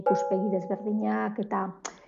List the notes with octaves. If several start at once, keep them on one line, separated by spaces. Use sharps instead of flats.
B4 C#5 G#5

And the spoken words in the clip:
ikuspegi desberdinak, eta